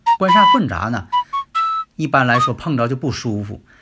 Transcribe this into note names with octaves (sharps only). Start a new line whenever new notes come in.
A#5
B5
B5
C#6
E6
C#6
D#6